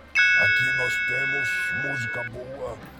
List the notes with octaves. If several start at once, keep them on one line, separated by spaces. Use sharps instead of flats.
F#6 G#6 C#7 E7